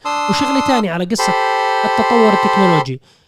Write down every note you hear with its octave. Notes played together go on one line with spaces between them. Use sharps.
D4 C6 D#6 E6
G4 A4 C5 B5 C6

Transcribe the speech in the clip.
وشغلة تانية على قصة التطور التكنولوجي.